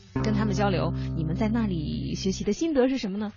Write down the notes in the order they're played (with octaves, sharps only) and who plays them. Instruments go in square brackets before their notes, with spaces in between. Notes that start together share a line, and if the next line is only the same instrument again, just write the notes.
[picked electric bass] C2 C3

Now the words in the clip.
跟他们交流，你们在那里学习的心得是什么呢？